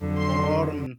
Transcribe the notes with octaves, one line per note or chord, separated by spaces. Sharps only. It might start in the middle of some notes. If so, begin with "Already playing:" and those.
Already playing: F2 D3 F#3
C6